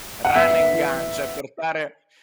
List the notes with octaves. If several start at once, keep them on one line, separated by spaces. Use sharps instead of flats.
F#5
B3 E5
E3